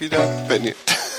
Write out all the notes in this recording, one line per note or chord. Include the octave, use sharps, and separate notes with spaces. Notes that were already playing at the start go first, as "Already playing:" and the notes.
B2 D4 F#4 C#5 E5